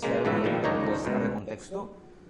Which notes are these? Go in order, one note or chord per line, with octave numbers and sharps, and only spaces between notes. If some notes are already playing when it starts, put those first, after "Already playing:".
C#3 G#3 A#3
A1 G#2 C#3 A3 B4 E5
A#2 D#3 F3 G3
C#2 D#3 D4 D#4 C#5 A#5
C#2
C#2 B2